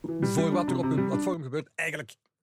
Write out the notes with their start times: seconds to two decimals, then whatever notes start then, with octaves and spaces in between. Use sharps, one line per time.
0.08 E3
0.22 G3
0.38 G3
0.52 D4
0.68 C3
0.83 C3
0.98 G3
1.13 D4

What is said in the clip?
voor wat er op hun platform gebeurt eigenlijk